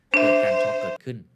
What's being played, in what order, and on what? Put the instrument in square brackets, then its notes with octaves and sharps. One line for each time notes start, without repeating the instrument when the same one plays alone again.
[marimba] D4 E5 [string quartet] C5